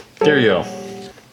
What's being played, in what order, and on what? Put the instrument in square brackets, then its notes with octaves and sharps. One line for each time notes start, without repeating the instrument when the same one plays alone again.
[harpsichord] A#1 F2 G3 [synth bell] G4 C#5 F#5 [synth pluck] A4